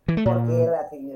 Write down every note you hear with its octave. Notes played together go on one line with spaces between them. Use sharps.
E3
A3
A#2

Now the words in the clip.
porque él ha tenido